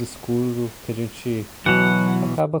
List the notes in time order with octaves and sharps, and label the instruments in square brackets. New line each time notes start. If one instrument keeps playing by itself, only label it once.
[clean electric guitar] B2 E3 [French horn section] F#3 [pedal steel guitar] F#5